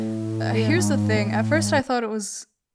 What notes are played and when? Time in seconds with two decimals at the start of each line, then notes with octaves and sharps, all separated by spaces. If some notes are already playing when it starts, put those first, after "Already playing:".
Already playing: A2
0.77 G#2
1.16 A2
1.53 G#2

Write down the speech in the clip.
Uh, Yeah. Here's the thing: at first, I thought it was